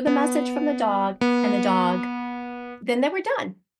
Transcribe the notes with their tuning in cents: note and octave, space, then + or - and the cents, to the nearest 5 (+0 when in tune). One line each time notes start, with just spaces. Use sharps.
B3 +10
B3 -25